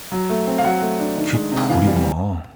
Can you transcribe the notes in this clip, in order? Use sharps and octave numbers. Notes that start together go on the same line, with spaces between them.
F#3
A3
C4
F5
F#3 F#5
A3
D4
D#3
G#3
C3
E3 F5
G3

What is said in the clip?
귓불이구나.